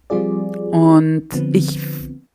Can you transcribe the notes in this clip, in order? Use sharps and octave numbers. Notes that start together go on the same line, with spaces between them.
F3 G3 C4 F4 G#4 D5
D3 F3 B3 C4